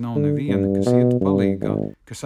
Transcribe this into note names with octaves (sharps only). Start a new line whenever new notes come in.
D3
G2
B2
G2
G#1